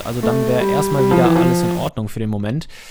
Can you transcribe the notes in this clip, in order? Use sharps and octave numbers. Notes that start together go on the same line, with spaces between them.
A3
G3
G3
F3
E3
F3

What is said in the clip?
Also dann wäre erstmal wieder alles in Ordnung für den Moment.